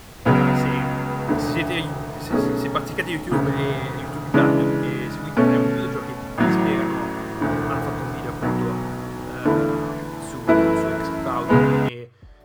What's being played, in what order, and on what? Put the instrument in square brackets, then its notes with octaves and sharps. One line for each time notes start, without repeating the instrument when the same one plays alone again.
[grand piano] C#2 C#3 F#3 B3
E1 D2 D3
B1 B2 A3 C#4 G#4
E1 D2 C#3
C#3 E3 G#3 D4
B2 A3 C#4
A1 A2 F#3
E1 D2 D3
B1 B2 F#3 B3
E2 D3 A3 E4
F#2 E3 A3 E4 B4
C#2 C#3 G#3 B3